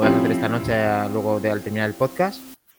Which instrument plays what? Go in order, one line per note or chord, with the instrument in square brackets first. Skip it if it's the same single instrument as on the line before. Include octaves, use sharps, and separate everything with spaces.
[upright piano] F3 G3 A3 C4 C#4 E4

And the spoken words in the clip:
vais a hacer esta noche, eh, luego de al terminar el podcast,